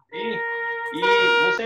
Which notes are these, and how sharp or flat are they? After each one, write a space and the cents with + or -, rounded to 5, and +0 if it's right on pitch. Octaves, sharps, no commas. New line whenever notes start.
A#4 +0
A#4 +20